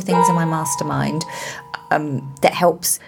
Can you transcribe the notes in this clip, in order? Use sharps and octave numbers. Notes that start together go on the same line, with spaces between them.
A#4 C5 G#5 A#5 B5